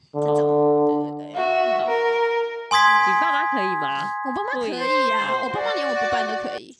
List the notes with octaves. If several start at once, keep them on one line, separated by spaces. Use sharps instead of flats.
D3
F#4 E5
A#4
G#5 C6 D#6 G#6 B6
C5
F#4 D5